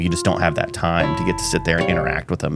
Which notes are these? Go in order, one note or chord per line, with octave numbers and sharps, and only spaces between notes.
F4
F1 E4 C#5 A5
B1 G3 C#5 F5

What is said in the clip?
You just don't have that time to get to sit there and interact with them